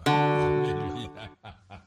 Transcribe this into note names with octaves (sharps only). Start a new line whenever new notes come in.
D3 F#4